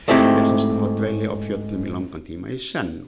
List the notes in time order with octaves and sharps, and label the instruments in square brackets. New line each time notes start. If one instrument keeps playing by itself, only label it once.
[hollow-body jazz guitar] G#2 A3 C4 E4 G4